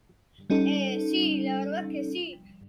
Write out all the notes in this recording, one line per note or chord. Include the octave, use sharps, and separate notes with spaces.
G3 C#4 D#4 A4